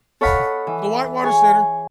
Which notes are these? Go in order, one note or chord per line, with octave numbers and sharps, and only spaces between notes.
A4 C#5 D#5 F5 F#5 B5
E3
G#4 C#5 G#5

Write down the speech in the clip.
The Whitewater Center.